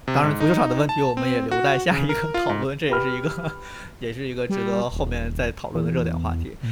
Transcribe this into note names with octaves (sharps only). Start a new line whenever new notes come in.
C3
G#2
D#4
A5
C4
F#4
C#3
A#4
F4
G#2
G4 B4 B5 F6
G3
D#1
E2